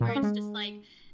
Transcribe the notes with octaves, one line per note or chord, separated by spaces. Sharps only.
A#2
A#3
C#4
G#3